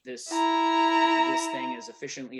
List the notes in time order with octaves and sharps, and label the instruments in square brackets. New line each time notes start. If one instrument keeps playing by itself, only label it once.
[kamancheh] E4 A#5